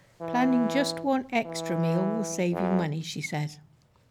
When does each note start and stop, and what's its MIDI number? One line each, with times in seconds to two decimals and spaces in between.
0.21 1.02 52
1.45 2.37 52
2.52 2.80 41